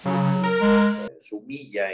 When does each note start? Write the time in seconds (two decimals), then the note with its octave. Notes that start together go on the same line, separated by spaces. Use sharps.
0.06 C#3 F#3
0.43 A#4
0.61 G#3